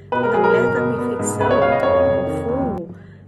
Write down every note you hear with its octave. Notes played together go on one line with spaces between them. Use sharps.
B2 B4
A#4
F#3 G#4
A#4
B2
B2
B3
G#2
C#2 B4
C#5
B2 F5
D#5
F2 C#5
F2
D#3
D#2